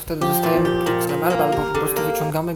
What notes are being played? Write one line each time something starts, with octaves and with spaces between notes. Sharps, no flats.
F3 G4
A#2
F3
G4
A#2
A#2
A#3
G4 A#4
D3
G4
A#3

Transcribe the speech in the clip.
Wtedy dostajemy plik XML albo po prostu wyciągamy